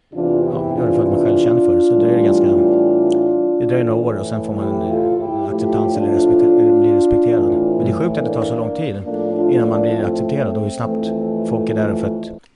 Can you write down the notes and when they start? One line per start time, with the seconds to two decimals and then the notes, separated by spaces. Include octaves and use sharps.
0.13 E2 C3 E3 D4 F4
0.43 E4 G4
0.73 D4 F4
1.03 D4 F4
1.91 A2 E3 G3
3.70 A2 E3 A3
4.59 E4 G4
4.88 F4 A4
5.18 E4 G4
5.48 A2 F3 A3 E4 G4
5.93 D4 F4
7.27 A2 E3 A3
8.15 A#3 D4
9.04 A2 F3 A3 A#3 D4
9.34 D4 F4
9.63 A#3 D4
9.93 A3 C4
10.82 F2 E3 A3